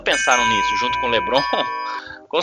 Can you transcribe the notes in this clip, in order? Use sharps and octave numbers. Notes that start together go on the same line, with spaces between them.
G6 A6 C#7 D#7 F#7
B5 C#7 D7
C#6 A6